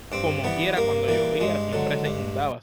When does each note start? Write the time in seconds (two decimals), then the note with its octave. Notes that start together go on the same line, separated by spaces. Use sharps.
0.12 G2 C4
0.44 E3 G3 B3
0.77 G2 A#3
1.08 E3 G3 A#3
1.40 G2 G#3
1.73 D3 F#3
2.06 G2